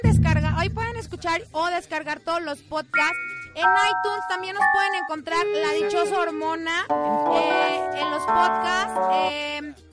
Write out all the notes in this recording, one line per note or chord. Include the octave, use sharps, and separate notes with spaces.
G#1 D#2 A2
F6 A#6 C#7 D#7
F#5 A#5 E6 G6
G5 G#5 C#6 D6 A6 A#6
G#4
D3
E3
F#4
C6
A3
F#3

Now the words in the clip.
descargar, ahí pueden escuchar o descargar todos los podcasts. En iTunes también nos pueden encontrar La Exacto. Dichosa Hormona. En podcast. eh, en los podcasts. eh,